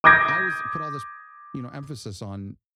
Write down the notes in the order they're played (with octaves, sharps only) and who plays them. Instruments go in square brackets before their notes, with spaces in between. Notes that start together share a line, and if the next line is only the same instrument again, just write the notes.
[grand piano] D6 D#6 G6 G#6 A#6 D7